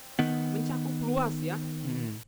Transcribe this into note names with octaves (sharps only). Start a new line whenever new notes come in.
D#3 B3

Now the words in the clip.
mencakup luas ya Mm-mm.